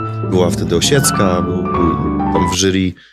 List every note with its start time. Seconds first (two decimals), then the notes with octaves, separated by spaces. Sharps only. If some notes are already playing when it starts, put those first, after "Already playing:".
Already playing: A2 E6
0.23 G3
0.53 C#2
0.84 C#3 E3
0.95 F#6
1.04 E6
1.13 G2 D6
1.43 F#3 A3
1.65 D6
1.74 D2 C#6
2.04 D3 G3
2.19 G5
2.26 A5
2.35 B5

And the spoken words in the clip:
Była wtedy Osiecka, był, był tam w jury